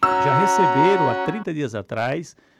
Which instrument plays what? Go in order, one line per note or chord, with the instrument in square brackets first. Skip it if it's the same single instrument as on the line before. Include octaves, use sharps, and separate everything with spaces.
[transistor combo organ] C#4 F#4 [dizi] A#5 [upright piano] E6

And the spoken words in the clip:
já receberam há 30 dias atrás